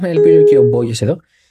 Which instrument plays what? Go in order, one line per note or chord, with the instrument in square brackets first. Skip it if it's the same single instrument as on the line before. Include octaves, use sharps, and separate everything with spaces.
[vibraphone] G#4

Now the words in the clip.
Ελπίζω και ο Μπόγιας εδώ.